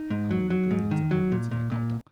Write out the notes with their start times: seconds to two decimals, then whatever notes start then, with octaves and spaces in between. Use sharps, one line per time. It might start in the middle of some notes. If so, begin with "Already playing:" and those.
Already playing: D#4
0.10 G#2
0.31 F#3
0.50 F#3
0.71 G#2
0.91 D#3
1.11 F#3
1.32 A#2
1.51 A#2
1.72 A#2